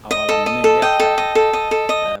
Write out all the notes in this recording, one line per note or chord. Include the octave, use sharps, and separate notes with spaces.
D#5
A4
D#5
A4
D#5 G5
A4
D#5
A4
D#5
A4
D#5